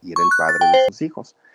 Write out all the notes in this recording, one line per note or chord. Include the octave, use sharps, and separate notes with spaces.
C#6
F#6
A6
G5
C5